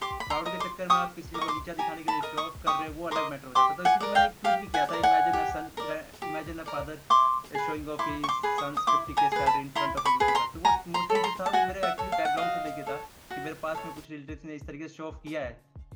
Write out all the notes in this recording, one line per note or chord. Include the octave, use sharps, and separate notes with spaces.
G4 C6 D6
B5
A#5 C6
A#4 D#5
C6 D6
G4 C#6 D#6
A#4 D#5 C#6 D6
C6 D6
G4 G#5 A#5
A5 B5
A#4 D#5
C#6 D#6
G4 C#6 D#6
A#4 D#5 C6 D6
G4 C6 D6
F#5 G#5
A#4 D5
F5 G5
G4 F5 G5
F#5 G#5
A#4 D5
F#5 G#5
G4
A#4 D5
G4
A#4 D5
E4 C6 D6
G#4 B4
E4 C6 D6
C#6
C6 D6
G#4 B4
C#6 D#6
D#6
E4 C6 D6
G#5 A#5
G#4 B4
A5 B5
E4 A#5 C6
D6
B5 C#6
G#4 B4
B5
A#5 C6
F#4 G#5 A#5
A#5 C6
A4 C#5
B5
A#5 C6
A5
F#4 F#5 G#5
E5 F#5
A4 C#5
F5
F#5
F#4 D#5 F5
A4 C#5
F#4
A4 C#5